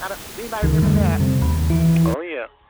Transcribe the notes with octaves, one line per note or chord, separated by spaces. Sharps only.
C#2 D#3
F2 D3 G3 A3
C3
D#2
E3